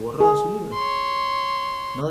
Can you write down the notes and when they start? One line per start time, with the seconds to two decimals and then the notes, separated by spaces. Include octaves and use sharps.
0.20 G#4
0.74 C#5 C6